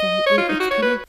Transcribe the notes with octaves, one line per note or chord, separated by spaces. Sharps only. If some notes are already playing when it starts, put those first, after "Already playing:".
Already playing: D#5
C#5
F4
D#4
F#4
C#5
B4